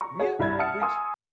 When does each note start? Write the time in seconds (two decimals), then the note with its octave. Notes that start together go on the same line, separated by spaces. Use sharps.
0.01 A#5 C#6
0.20 F#4 G#4 C#5
0.39 C2 G2 E4 G#6 A6
0.58 E5 F#5 A5 D#6 F6 C#7
0.82 G#5 A#5 C6 D#6 E6